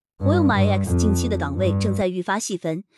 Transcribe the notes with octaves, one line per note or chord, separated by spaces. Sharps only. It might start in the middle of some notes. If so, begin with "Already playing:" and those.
G2
G2
F2
G2